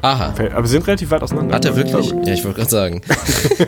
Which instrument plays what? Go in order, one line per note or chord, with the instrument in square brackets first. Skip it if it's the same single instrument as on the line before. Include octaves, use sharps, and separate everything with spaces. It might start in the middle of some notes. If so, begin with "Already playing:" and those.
[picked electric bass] D1 A1 G#2
[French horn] C3 [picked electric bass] E3 F3 A#3
[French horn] F4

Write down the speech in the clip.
Aha. Aber sie sind relativ weit auseinander. Hat er wirklich? Ja, ich wollte gerade sagen.